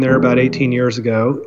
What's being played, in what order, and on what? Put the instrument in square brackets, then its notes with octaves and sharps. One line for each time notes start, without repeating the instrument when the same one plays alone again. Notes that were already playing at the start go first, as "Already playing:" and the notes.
[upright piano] F1 E2 B2 G3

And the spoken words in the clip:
there about 18 years ago.